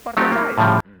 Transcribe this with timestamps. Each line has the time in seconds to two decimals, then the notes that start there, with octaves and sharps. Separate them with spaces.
0.17 F#3 A3 C4 D#4 F4 G4
0.32 A#3
0.58 A2 C#3 F3 G3